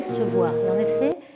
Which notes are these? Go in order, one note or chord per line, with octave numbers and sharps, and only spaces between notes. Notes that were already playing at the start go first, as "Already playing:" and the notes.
Already playing: F#4
A#2
A#3
D#3
G#3
D#4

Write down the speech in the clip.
se voir. Et en effet,